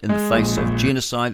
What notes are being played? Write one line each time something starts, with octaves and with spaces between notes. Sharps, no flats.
G#3
A#1
A#1